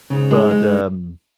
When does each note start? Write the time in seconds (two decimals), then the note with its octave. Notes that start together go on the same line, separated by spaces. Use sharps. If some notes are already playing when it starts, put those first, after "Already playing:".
0.10 G#2 C#3
0.31 G#3
0.40 G#2
0.51 G#3